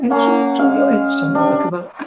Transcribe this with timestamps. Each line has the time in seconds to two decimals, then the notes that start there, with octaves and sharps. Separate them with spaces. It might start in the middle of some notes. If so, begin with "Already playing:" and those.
0.11 A#3 C#4 F#5
0.59 G#3 F5
1.35 C3 D4